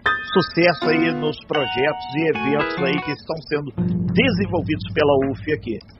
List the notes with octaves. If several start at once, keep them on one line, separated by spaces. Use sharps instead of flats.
D#6 G6 A6
B3 F4
F#5 A#5
A3 F#4 G#5
E4 G#4 A#4 B4
F3 F#4
F#4 B4
A1 G2 B2 F3